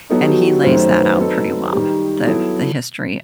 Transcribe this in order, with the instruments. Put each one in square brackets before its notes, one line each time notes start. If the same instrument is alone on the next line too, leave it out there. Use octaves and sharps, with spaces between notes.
[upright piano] F#3 B3 D#4 [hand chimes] A4
[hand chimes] G4
F#4
G4
[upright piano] F#2 D#3 F#3 A3 [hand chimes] C5
[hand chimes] C5
B4
[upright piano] F#3 C4 D#4 A4
D#3 G3 D#4 G4
[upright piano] F#3 B3 E4 [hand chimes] A4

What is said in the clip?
and he lays that out pretty well the, the history